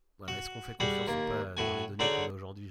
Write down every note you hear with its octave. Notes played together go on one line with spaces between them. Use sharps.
F#4
G3 F#4 G#4
D#2 A#3
A2 F#4 G#5
D3 D#4 F#4 G#4 C#5 D5